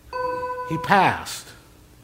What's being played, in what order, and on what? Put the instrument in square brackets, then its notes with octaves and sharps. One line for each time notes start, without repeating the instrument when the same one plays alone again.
[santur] B4 [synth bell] B5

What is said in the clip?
he passed.